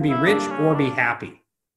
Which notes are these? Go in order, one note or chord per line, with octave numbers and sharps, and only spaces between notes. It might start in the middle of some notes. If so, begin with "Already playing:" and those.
Already playing: C#3 F3 A#3
E4
D3 G3 A#3 D4
C#4
D4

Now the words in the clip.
be rich or be happy.